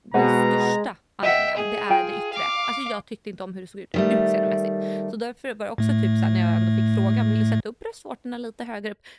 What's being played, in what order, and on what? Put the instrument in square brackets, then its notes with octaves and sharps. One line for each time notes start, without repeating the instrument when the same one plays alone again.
[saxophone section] B2 [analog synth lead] G#3 [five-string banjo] C4 B4 F#5 [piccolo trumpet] A#5
[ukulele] D#5 F#5 [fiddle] E5 G5
[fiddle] G#4
[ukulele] F4 G5
[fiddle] F5 D6
[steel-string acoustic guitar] D#3 G3 A3
[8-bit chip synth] A2 A3